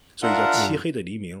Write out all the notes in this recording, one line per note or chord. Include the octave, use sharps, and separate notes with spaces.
D4 F4 A#4 E5 F#5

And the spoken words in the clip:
所以叫《漆黑的黎明》。